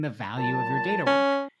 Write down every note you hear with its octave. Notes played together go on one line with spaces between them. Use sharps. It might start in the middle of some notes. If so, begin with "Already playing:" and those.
A#2 F#3 A5
C#4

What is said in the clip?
the value of your data work.